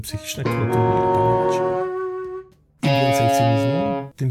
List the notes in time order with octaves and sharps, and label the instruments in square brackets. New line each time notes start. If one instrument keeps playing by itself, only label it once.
[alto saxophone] D#4
[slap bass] A#2 C#3 [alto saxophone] B4 [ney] C6
[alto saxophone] D#3 [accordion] F#3 [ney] F#4
[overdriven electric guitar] C#3 C#4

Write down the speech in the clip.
psychiczne, które trudniej opanować. Im więcej cynizmu, tym